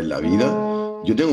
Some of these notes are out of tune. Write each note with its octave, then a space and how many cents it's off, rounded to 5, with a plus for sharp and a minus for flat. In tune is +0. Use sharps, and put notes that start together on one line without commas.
G#3 +35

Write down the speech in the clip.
en la vida, yo tengo